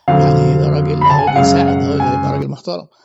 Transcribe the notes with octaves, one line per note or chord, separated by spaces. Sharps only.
F2 D3 F#3 F5
B5
A5
G#5
F#5
F#2 C#3 G#3 F5
F#5
G#5